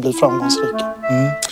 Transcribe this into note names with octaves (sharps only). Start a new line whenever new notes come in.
E4
F4
C#4
A4
A3
E5